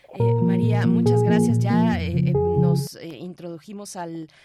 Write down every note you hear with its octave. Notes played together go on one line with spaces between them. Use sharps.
A#2 A#4
F3 A#3
A#2
F3 A#3
A#2 G#4
F3 A#3
A#2
F3 A#3
F2
C#3 F3
F2 G#4
C#3 F3